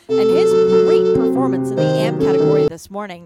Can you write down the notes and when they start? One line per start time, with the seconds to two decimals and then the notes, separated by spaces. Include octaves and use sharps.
0.09 C3 A4
0.30 F#3
0.51 F#3
0.72 F#3
0.94 F#3
1.14 C4
1.35 C3
1.57 C3
1.77 D#3 C5
1.98 F#3
2.19 C#4 A4
2.40 D#3